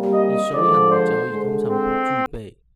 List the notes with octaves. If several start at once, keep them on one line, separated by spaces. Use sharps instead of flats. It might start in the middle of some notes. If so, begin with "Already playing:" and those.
Already playing: C3 G3 A#3
D#5
D3 F3 G#3 D5
C5
D3 G#3
C4